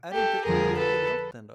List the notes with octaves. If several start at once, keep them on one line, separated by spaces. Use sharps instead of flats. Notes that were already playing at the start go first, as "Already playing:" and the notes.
G4 A4
F2 D3 F3 G#4 A#4
A4 B4